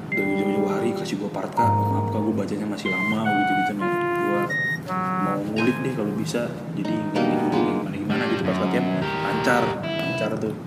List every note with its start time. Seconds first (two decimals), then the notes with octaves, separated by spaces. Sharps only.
0.12 G3 C7
1.57 G#2 A#3 A#5
2.85 C6
3.25 F#5
3.80 F4
4.49 A#6
4.87 F#3
5.56 C5 G#5 A#5
6.85 D#4
7.15 B2 G3 A#3 D#4
7.52 G#3 A#3 B3 F4
8.10 G3 D4
8.44 F#2
9.02 G4 A#4
9.84 E4